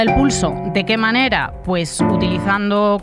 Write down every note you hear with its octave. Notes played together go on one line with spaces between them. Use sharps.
C#3 F#3 G5 D7
F2 A2 D4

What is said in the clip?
el pulso. ¿De qué manera? Pues utilizando